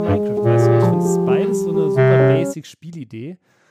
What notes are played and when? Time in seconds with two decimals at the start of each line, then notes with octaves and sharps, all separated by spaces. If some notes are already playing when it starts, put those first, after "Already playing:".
Already playing: G#3
0.08 G2
0.14 G#3
0.37 G#3
0.43 A#2
0.60 G4
0.82 F3
1.05 G4
1.28 G3
1.51 G3
1.74 G3
1.96 C3 G3
2.19 C#4